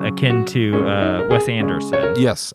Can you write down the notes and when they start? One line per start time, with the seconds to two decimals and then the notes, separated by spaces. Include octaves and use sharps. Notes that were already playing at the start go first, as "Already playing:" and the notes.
Already playing: C#3 F#3
0.30 F#4
0.72 A#2 G#3 C#4
1.02 D#4
1.19 A#4
1.31 G#4
1.60 C#3 G#3
1.93 C#5
2.03 A#4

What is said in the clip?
akin to uh, Wes Anderson. Yes,